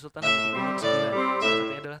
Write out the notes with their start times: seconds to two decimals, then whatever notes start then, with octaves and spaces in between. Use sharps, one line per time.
0.22 A2 E5
0.52 G3 C4
0.82 A2 D5
1.12 G3 C4
1.41 A2 E5